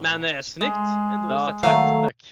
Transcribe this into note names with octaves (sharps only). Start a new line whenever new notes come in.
G#3
D#3 F#3 A3 F5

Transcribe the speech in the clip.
men eh, snyggt ändå Ja sätta den. tack, tack.